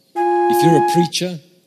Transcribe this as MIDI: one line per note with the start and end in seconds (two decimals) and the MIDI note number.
0.16 0.94 65
0.16 1.03 80